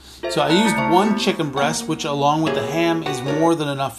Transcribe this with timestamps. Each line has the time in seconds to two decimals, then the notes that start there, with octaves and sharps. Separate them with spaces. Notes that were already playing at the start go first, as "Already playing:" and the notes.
0.23 F4 A4 C5 E5
0.49 A#3 D5 A5 A#5 F#6 C#7
0.65 A3 E4 A#5 G6 C#7
0.78 C5 E5 A5 C#6
1.03 A3 B3 G4
1.57 A#3 F#5
2.47 A#3 G4 G#4 B4 C#5 E5
3.06 F#4 G4 B4 F#5
3.26 D4 A#4 C#5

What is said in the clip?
So I used one chicken breast, which along with the ham is more than enough